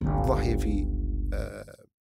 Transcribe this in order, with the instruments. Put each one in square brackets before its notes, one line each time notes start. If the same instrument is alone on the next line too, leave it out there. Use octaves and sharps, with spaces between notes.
[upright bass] G1 C#2